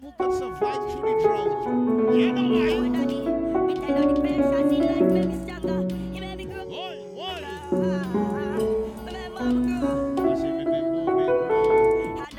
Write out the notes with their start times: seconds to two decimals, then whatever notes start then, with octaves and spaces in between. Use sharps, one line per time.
0.20 F#4
0.61 G#4
1.03 A4
1.24 G#4
1.45 G#4
1.66 B3
1.87 A3
1.98 A3
2.07 B3
2.29 B3
2.50 A3
2.71 B3
2.98 C#4
3.26 E4
3.54 F#4
3.88 C#4
3.96 D4
4.38 C#4
4.59 D4
4.80 E4
5.00 F#3
5.64 F#3
7.72 F#3
8.14 G#3
8.56 A3
9.39 B3
9.82 C#4
10.17 F#4
10.24 E4
10.66 E4
11.07 F#4
11.28 B4
11.49 A4
11.70 A4